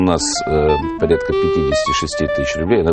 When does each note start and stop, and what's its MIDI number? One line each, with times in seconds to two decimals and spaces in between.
0.19 0.33 62
0.35 0.64 77
0.68 0.79 81
0.82 0.95 64
0.99 1.11 57
1.11 1.31 71
1.32 1.66 67
1.71 1.83 75
1.86 2.02 85
2.12 2.26 74
2.28 2.64 74
2.66 2.79 61